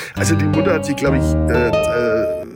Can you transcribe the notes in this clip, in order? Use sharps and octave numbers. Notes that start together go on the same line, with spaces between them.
G2
C#4
D#2
A4
D#5